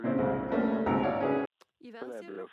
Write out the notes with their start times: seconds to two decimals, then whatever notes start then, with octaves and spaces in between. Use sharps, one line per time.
0.04 A#2 C4 C#4 E4
0.18 C2 F2 G#2 C#3
0.50 G3 A3 A#3 C#4
0.86 G#1 D#2 B3 C4 D#4 A#5
1.03 E4 F#4 C#5 D5 F5 F#5
1.20 C#4 G#4 B4